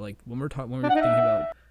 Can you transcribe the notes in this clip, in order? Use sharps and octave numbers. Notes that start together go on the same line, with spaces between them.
D4
F#5
D#4
E5